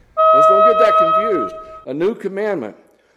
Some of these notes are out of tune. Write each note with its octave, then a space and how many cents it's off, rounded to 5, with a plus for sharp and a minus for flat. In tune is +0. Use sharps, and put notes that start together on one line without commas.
D#5 +40